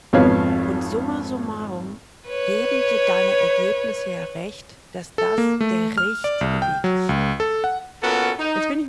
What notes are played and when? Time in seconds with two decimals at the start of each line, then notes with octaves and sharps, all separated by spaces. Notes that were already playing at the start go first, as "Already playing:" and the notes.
0.13 G#1 F2 B3 C#5 F5
2.28 B4 C#5
5.18 A4
5.38 A#3
5.60 A3
5.98 F6
6.24 D5
6.41 C2
6.62 G5
6.84 F#3
7.09 C#2
7.40 A4
7.64 F#5
8.03 A#2 B3 C#4 F#4 A4 A#4
8.39 D#4